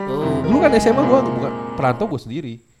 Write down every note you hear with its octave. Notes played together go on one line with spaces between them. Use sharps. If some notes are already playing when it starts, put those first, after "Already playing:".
Already playing: G3 G4
F2 C3 E3
A#4
G#3 G#4
G#3 G#4
C3 C4
A#2 A#3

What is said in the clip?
Oh. Dulu kan SMA gua bukan perantau gua sendiri.